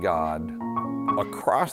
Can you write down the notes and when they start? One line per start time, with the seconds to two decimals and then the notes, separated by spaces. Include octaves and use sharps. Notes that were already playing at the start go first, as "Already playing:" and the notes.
Already playing: C#6
0.12 A#3
0.36 A#3
0.61 A#2 A#5
0.76 C#6
0.84 C#4
1.08 G#3 C#6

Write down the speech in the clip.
God across